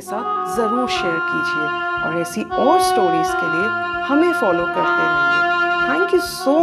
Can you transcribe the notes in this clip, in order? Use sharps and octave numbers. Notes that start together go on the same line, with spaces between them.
F#4
G#4
F#4
G#4
F#4
F4
F#4
F#4
F4
D#4
F4
F#4